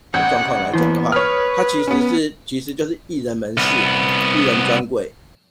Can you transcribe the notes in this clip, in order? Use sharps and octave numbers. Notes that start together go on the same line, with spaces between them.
A1 F#5 G6 G#6
E3 A#3 B3 E4
B4 C#5 D#6 F6
B3 C#4
C2 B3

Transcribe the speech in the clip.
的状况来讲的话，它其实是其实就是一人门市、一人专柜，